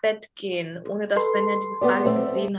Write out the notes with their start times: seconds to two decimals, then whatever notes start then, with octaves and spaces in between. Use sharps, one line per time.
1.16 A4 B4 C6
1.81 B3 G4 D5
2.05 A3 C4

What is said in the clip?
Bett gehen, ohne dass Svenja diese Frage gesehen